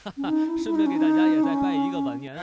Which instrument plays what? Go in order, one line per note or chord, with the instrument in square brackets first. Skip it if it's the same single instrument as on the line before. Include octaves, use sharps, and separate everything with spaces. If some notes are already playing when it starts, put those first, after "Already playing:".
[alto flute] C#4
D#4
E4
E4
D#4
C#4
D#4
C#4